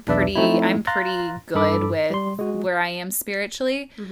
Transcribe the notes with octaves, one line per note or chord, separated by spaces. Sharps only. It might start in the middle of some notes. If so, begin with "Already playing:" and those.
B1 E2 D4 B4 D5 E5
F3 A3 C4 D#4 E4
F5 A#5 C6 F#6 A6 A#6
G2 A4 B5 D6
G3 C6
G#3 F#4